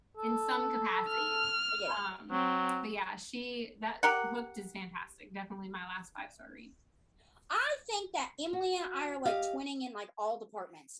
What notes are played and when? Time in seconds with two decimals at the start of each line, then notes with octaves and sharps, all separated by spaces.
0.17 A4
1.09 F6
2.31 F#3 C4
4.03 G4 A#4 F#5
8.53 F#4
9.25 G4 D#5 F5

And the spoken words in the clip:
in some capacity. Yeah. Um, but yeah, she that hooked is fantastic. Definitely my last five star read. I think that Emily and I are like twinning in like all departments.